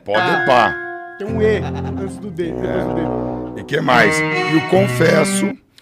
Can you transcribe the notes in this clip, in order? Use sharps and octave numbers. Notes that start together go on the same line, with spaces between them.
F4 F#5 G#6
F2 C3
B1
D#3
F#4
B2
G3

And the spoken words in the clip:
Pode pá. Tem um E antes do D, depois do D. E que mais? E o Confesso,